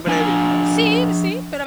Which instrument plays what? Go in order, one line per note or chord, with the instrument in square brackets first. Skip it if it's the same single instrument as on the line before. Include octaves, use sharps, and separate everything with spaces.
[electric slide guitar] F3 D4 G#5